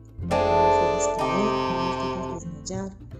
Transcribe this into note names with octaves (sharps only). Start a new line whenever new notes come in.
G#3 A3 C4 D4 A5
C3 D#4 G4